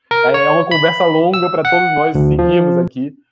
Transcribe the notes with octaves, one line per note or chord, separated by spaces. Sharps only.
A#4
C#5
B5
E6
F#5
D2
F3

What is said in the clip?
é, é uma conversa longa para todos nós seguirmos aqui